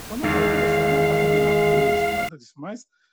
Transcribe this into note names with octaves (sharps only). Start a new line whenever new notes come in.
E2 D#3 G#3 F5